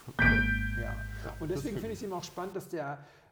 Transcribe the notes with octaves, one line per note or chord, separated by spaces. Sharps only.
G#1 F2 A#3 G6 B6 D7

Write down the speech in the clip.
fett. Ja. Ja, und deswegen finde ich es eben auch spannend, dass der